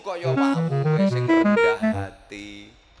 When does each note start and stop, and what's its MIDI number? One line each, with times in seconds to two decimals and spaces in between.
0.25 0.34 48
0.36 0.50 61
0.55 0.66 52
0.70 0.81 49
0.84 0.97 51
0.98 1.06 55
1.10 1.28 47
1.28 1.39 64
1.44 1.56 56
1.56 1.72 70
1.82 1.92 57
1.93 2.02 43